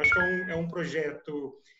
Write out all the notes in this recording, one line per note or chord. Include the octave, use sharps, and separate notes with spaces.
C#7
F6
G#6